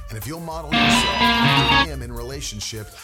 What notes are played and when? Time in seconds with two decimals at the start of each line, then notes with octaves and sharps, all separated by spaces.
0.73 G3 A#3
0.95 B5
1.21 A#3
1.44 C#3
1.57 A#5
1.72 C#4